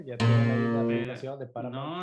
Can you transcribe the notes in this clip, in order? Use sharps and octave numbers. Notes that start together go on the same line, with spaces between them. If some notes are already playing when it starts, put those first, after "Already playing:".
A#2